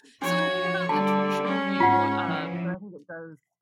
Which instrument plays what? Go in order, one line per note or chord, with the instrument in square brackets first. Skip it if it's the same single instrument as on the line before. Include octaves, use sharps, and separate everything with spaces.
[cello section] F3 F#4 [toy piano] D4 [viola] C#5
[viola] D3 [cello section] G3 [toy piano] A5
[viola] C#4
[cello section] G#2 [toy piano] F4 F#5
[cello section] E3 F3